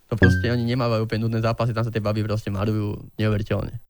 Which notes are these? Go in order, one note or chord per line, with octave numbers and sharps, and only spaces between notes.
F#2 G6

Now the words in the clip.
To proste oni nemávajú úplne nudné zápasy, tam sa tie baby proste malujú neuveriteľne.